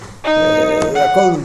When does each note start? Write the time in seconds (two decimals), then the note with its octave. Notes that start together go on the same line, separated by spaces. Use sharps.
0.24 D#4
0.95 F#5